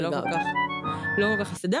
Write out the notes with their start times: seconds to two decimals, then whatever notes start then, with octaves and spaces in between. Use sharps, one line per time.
0.24 F#2 D3 F#3 G5
0.33 G#5
0.44 A5
0.54 B5
0.68 C#6
0.83 G#1 F#2 D#3 D#6
1.03 A6